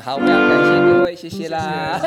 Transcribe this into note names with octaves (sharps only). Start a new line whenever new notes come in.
D3 G3 B3 D4 F4